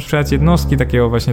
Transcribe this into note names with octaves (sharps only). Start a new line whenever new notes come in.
C#2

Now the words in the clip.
sprzedać jednostki takiego właśnie